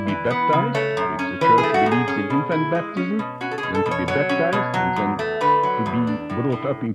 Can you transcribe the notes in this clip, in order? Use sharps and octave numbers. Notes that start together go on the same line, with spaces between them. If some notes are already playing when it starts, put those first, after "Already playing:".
Already playing: E4 D5
E3
B3
C#3
A3 C#5
F#2
C#4
E3 B4
G#4
A3
F#4
F#2
G#4
C#4
B2
E4
G#3
C#4
B2
C#4 F#4
A4
G#4
B2
A4
B2
C#5
F#3 C#5
C#4
B2
F#3
E2
A3
D3 B4
F#3
E2
D4
A2
A2